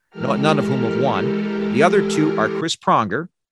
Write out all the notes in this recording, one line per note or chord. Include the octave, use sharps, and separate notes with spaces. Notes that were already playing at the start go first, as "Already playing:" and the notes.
E3 G#3 G4 A4 A#4 F6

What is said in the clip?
no, none of whom have won. The other two are Chris Pronger,